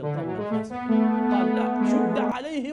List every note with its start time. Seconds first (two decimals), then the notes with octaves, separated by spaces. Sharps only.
0.02 D3
0.14 E3
0.26 F#3
0.37 G#3
0.50 A3
0.70 B3
0.88 A3
1.09 A3
1.28 B3
1.54 A3
1.80 G#3